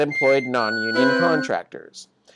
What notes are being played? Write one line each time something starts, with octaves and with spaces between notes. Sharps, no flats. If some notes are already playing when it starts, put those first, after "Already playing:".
C7
F#6
C4 E4 B4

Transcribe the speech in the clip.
employed non union contractors.